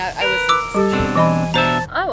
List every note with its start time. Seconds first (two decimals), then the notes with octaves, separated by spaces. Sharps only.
0.21 A#4 B4
0.49 D6 E6
0.75 G3 G4 A4
0.92 B2 C4 D4
1.16 E3 D#5 G#5 B5
1.54 B2 D4 C5 E5 A5 A#5